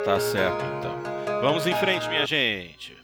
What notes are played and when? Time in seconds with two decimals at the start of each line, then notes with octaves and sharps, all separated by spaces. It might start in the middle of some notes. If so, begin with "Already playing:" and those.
Already playing: G#3 G#4 C#5
0.15 A#2
0.37 G#3 F4 A#4
0.60 C#3
0.82 C#3
1.05 G#3
1.27 G#3
1.49 C#3
1.71 A#2 D#4 G#4
1.94 A#2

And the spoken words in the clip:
tá certo então. Vamos em frente, minha gente.